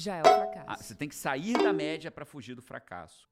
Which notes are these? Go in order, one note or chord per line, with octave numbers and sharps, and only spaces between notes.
G#3 E5 F#5
D#4 G4